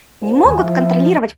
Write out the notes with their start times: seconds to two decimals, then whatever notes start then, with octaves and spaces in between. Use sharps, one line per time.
0.21 C2
0.45 D#2 G#4
0.58 F3 E4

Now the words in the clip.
не могут контролировать